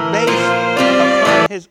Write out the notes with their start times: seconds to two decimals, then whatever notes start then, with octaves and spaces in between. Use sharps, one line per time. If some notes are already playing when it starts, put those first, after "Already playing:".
Already playing: A2 E3 A#4
0.27 A#2 F3 A#3 F4 C5
0.76 G3 C4 F4 D5
1.25 A2 E3 A3